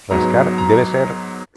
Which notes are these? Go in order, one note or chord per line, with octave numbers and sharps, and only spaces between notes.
G#2 F#3 B3 A#5
A#5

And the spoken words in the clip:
rascar, debe ser